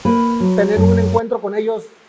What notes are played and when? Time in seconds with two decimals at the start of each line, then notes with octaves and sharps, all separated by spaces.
0.05 A#3 B4
0.40 F#3
0.76 F#2